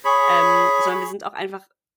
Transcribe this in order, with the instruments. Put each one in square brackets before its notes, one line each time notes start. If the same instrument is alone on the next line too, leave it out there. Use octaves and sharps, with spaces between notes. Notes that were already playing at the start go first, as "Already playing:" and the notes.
[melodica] G#4 C#5 B5